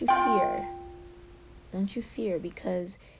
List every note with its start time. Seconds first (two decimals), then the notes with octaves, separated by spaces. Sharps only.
0.08 F4 G5